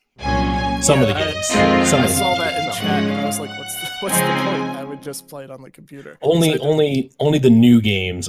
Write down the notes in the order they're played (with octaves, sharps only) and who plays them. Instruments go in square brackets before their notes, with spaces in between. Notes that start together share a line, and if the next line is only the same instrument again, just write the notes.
[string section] C2 A#2 F#3 C#4 G#5
G#5
C#5
D#5
F2 D#3 G#3 C4 F4
F5
F5
G#2 F3 G#3 C#4 F#5
F5
F#5
F#5
C#3 F3 G#3 C4 D#4 G#5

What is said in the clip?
Some of Yeah, the I- games. Some I of the saw games you that in play. chat and I was like, "What's the what's the point? I would just play it on the computer." Only So only only the new games